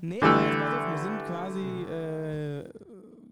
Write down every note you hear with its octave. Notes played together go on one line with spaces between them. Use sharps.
D3 E3 G3 A3